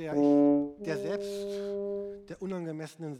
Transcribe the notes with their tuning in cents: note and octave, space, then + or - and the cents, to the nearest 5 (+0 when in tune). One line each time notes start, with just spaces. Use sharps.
D3 -30
G3 +40